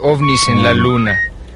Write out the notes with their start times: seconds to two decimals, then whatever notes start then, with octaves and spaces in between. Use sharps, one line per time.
0.22 C#6
0.78 C#6
0.89 D#6
1.06 A#6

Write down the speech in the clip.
ovnis en la Luna.